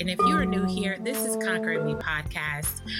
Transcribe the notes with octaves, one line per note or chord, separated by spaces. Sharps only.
F#3 A4
A3
B4